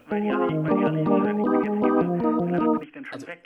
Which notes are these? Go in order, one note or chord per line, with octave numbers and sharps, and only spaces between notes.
G#3
C4 F4 G#4
D#3
G3 A#3 D4
D#3
G3 A#3 D4
G#3
B3 D#4 G4
G#3
B3 D#4 G4
F3
A#3 D#4
F3
A#3 D#4